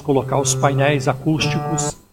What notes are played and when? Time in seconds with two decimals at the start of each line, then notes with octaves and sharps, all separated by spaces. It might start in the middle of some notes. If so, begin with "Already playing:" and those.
0.18 C3
1.40 D3